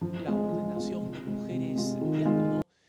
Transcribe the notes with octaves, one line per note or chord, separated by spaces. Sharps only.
F3
G#3 F4
F3
G#3 F4
C3
G#3 F4
C3
G#3 F4
D#3
G#3 F4